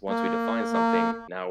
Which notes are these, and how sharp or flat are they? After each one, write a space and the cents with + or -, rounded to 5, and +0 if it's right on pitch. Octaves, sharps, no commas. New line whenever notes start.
A#3 -15
A#3 -25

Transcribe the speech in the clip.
once we define something, now